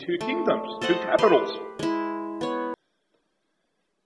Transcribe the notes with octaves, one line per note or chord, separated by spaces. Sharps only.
A3
A4 C5 D#5 F#5
G4 B4 C6
G#3 E4
B3 C#5